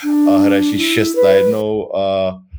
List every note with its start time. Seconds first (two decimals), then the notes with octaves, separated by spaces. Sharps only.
0.03 D4
0.78 E4
1.16 B4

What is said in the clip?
a hraješ 6 na jednou a